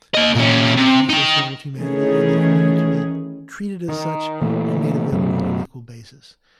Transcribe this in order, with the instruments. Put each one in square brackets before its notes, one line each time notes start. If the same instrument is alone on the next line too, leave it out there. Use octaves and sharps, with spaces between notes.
[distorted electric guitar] A#3 D#5
A#2 C#4
C3
D#4 G5
[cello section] D#3 E3 A3 C#4 G#4
[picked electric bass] D#3
A#2 E3 A3
F#2 B2 F#3 A3